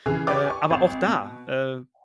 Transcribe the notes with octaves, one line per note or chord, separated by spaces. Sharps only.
C#3 E3 G#4
G4 B4 C#5 D5 G5 D6
G#5 C#6
G#1
B2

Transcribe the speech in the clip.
Äh, aber auch da, äh,